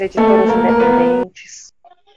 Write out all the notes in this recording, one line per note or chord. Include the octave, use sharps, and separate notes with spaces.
A3 A4
A#3 A#4
A#4
B3 B4